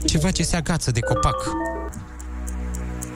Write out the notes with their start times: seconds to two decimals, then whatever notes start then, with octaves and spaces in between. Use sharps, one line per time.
1.03 C5
1.16 D6
1.34 C#6
1.47 E4
1.60 E5
1.75 G#4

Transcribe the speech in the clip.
Ceva ce se agață de copac.